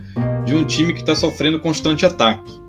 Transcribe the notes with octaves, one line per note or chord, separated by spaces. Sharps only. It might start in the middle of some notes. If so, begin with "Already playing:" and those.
B2 A#3 G4 D#5